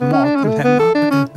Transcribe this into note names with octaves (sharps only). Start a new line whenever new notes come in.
B3
C#4
D4
C#4
G#3
A3
B3
A4
D4
C#4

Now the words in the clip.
maten hemma blev